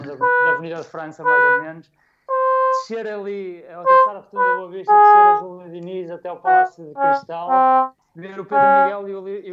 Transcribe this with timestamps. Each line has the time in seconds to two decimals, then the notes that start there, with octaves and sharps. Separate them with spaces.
0.22 B4
1.26 B4
2.30 C5
3.86 C5
4.38 B4
4.89 G#4
6.46 F#4
6.98 C#4
7.50 C4
8.53 C#4